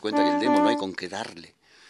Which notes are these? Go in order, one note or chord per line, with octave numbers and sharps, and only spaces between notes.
D4
D4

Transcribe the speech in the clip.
cuenta que el demo no hay con qué darle.